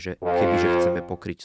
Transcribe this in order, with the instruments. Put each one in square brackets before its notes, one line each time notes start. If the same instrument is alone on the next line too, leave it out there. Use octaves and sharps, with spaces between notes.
[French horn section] F2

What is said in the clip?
že kebyže chceme pokryť